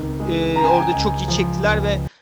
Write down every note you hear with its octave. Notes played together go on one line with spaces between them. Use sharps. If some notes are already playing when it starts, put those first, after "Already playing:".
Already playing: C#2 C3 D#3
G#3
C#3 A#5
G#5
G5
G#5
C#2
F3
C#2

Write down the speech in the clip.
e, orada çok iyi çektiler ve